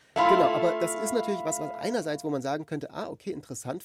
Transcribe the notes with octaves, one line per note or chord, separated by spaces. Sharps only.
A3 E4 F4 E5 F5 B5